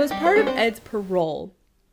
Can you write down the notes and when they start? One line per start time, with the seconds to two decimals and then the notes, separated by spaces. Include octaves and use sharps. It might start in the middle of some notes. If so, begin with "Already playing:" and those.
Already playing: C4 D#4
0.11 G3 G4
0.26 C5
0.36 G#3 B3 C#4 D4 C#5
0.47 C4 C5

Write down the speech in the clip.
as part of Ed's parole,